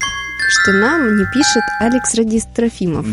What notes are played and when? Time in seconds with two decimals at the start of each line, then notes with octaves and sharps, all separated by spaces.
0.01 C#6 G#6 C7
0.40 G6 A6
0.56 E6 F6 B6
1.41 G#5 G6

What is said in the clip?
что нам не пишет Алекс Радист Трофимов.